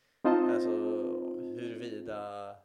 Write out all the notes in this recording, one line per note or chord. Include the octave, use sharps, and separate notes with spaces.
C4 D#4 F4 C5 D#5 A5